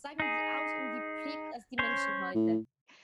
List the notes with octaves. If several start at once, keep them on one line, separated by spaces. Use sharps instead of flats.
D#4 G#4
C#4 C5 C#5
A2